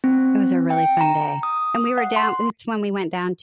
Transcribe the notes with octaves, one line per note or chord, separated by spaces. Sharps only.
C4
G5
A#5
D#6
F#5
C6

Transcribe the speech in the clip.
It was a really fun day and we were down it's when we went down